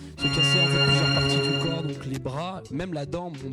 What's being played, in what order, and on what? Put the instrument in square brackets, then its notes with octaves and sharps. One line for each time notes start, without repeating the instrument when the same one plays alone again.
[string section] C#3 F6